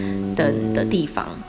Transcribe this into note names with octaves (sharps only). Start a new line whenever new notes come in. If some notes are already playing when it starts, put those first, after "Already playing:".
Already playing: G2
A2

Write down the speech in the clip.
等的地方